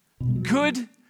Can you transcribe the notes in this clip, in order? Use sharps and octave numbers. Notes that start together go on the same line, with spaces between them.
B2
G#3
F#3